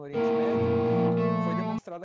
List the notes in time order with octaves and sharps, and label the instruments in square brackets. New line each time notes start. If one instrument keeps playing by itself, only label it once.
[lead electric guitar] A2 A#3 [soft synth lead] A#4
[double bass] F#2 B2
A#2 F3
[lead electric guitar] A3